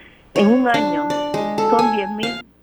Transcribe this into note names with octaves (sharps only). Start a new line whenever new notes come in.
C#5
D4
D5
G#3
A4
G#5
F5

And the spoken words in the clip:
en un año, son 10.000